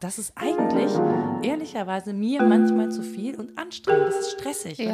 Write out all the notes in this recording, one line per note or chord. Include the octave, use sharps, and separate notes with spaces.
F4 G#4
F#2 A#3 D#4 A#4 D5 A5
D3 G3 G#3 C4 D4 A#4
D#3 F3 F#3 G#3 A#3 F4
A2 B3 A4 A#5
A3 F4 B4
G4 G#4 A#4 G5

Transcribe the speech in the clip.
Das ist eigentlich ehrlicherweise mir manchmal zu viel und anstrengend. Das ist stressig, weil Ja.